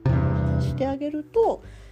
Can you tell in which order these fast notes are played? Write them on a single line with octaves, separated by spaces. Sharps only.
C3 E2 G2